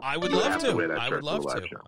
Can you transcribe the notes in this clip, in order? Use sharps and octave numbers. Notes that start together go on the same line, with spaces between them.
D5
A4
D4
E4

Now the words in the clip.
I would You love to. that I would love live to.